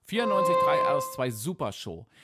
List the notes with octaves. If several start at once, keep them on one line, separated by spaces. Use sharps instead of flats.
C5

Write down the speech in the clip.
94.3 RS2 Supershow.